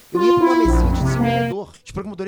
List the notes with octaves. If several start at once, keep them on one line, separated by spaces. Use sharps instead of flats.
F4
E4
A#1
F2
C3
A#3